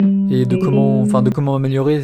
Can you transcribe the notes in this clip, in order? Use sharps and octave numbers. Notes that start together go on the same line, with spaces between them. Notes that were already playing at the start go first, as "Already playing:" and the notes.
Already playing: G3
F#3
F#3
G#3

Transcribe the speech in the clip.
et de comment, enfin, de comment améliorer.